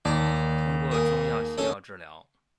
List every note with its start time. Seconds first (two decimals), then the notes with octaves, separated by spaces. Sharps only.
0.05 D#2 D5 A5 A#5
0.91 A#3 G#4
1.58 C#4 A4 C#5